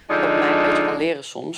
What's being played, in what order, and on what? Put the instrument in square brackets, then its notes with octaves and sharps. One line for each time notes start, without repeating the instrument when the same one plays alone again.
[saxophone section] D3 F3 G#3 D4 D#4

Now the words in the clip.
ook mij een beetje kan leren soms.